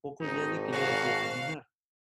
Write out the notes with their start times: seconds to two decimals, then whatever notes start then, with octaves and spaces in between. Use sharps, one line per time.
0.21 G#1 D#4
0.72 F#4 F5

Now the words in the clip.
pocos días de que yo dejé de caminar.